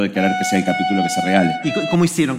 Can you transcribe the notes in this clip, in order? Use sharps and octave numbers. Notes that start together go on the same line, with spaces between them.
F#5
F#5
E5